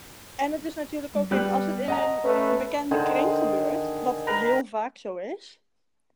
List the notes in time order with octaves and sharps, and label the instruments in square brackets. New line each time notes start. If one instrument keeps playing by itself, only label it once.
[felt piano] G3 B3 F#6
D#5 F#5 A#5
[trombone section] A3 C#4 B4
[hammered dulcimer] D3 D#3 G#4 C5
A#4 B4 A#5